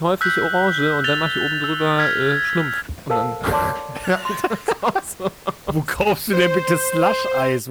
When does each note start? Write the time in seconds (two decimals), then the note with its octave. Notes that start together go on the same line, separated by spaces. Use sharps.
0.21 E6 F#6 G6 B6
1.04 A6 F7 G7
1.64 E6
1.99 F6 G#6 B6
3.10 A4 A#4 C5 F5 A5 E6
3.52 C#5 D5 A5 C6 D6
4.25 C6
6.33 C5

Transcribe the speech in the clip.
häufig Orange und dann mache ich oben drüber äh, Schlumpf. Und dann. Ja. das ist auch so. Wo kaufst du denn bitte Slush-Eis?